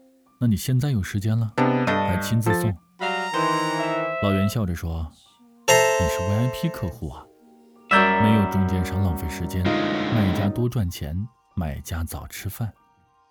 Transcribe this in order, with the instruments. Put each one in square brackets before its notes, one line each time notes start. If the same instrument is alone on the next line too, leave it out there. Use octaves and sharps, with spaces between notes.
[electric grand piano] C3 B3 [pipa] G#3 D4
[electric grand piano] G2 [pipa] A3 D4 D#5
[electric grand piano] F3 A6 [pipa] A4
[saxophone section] F#3 G3 F5 [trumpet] A#5
[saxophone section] D#3 E3 [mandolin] C5
[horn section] E5
[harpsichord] A4 C5 E5 A#5 C6
[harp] F#2 G3 [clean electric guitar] A#4 D5 E5 [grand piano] E6 G6
[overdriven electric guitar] D3 G#3 [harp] D#4 [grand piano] F4